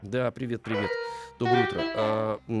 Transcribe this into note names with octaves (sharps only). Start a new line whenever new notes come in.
B4
A#4
F#4
G4
E4
E4
D4